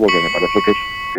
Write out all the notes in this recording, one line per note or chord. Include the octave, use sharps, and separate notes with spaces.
C#6 B6 C#7 F#7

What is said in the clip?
porque me parece que es, que